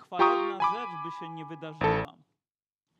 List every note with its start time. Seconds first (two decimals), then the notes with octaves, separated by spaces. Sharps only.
0.19 F4 G4 G5 A#5 C#6 D#6
0.60 G#5 B5 D6
1.81 A1 A4